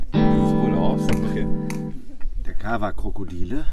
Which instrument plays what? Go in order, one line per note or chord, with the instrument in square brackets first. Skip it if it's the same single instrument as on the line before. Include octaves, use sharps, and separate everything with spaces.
[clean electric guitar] D#3 G3 A3 B3